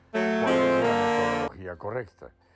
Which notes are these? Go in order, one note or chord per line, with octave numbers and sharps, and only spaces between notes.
F#3 A3
F3 G#3 A3 C4
D3 A#3